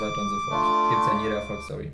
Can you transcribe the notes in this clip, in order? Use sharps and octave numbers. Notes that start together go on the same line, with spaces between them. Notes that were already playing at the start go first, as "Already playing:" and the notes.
Already playing: D6
A3 D4 F4